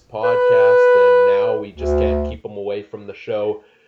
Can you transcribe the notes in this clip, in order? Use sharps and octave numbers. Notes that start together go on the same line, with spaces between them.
B4
D2